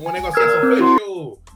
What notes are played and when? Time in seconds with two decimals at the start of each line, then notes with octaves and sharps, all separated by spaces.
0.06 G#5
0.34 A#4 E6 F6 G#6
0.63 C4
0.79 E4 F#4 C6